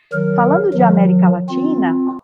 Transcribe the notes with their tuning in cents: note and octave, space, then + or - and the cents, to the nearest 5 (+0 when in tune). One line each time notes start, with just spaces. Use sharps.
D#3 +0 F#3 +5 A#4 +0
D#3 +0 F#3 -35
C4 +0 F4 +25